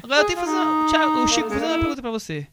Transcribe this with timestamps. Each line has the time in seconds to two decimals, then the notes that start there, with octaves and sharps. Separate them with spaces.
0.17 G#4
0.36 F4
0.45 D#4
1.31 A#3
1.40 A3
1.49 G#3
1.59 A#3
1.68 E4